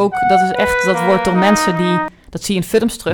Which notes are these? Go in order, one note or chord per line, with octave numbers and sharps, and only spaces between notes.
F#5
B4
A#3
D#4
D#4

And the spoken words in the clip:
ook, dat is echt, dat wordt door mensen die, dat zie je in films terug,